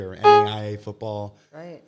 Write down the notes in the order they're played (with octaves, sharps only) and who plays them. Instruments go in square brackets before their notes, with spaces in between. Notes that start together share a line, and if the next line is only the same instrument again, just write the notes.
[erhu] G#4